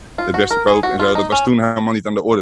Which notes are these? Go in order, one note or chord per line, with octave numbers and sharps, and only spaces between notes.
F4
F#4
A#4
G#4
F#4
F4
D#4
C#4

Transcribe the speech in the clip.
het best verkoopt en zo. Dat was toen helemaal niet aan de orde.